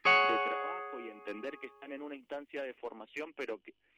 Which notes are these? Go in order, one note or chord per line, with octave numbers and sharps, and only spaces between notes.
G#4 C#5 F#5